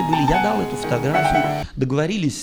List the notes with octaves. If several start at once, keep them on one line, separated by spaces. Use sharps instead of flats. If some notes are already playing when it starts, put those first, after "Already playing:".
Already playing: B2 G#5 A#5
G5 A5
B2 A5
F#5 G#5
G#3
D#3
D3 E5 F#5
G5
E5 F#5
D3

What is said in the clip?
были. Я дал эту фотографию, договорились